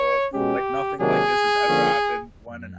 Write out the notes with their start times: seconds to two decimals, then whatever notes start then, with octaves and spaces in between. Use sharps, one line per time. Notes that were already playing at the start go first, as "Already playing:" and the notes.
Already playing: C#5
0.32 B2 G#3 C#4 G4
0.99 C3 D#3 F#3 A#3 D4 G#4
1.66 D3 F3 A#3 C#4